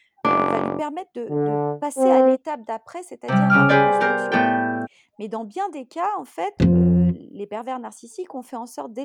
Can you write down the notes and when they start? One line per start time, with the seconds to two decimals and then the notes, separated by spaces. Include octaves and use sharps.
0.25 F#1 D4
1.30 D3
1.97 C4
3.28 C3 G3
3.50 C#3 C#4 D6 F6
3.69 G4 G#4 B4 C5 D5 G#5
4.00 B3 G4 A#4 C5
4.32 A2 B3 G4 A4 G5
6.60 F2 F3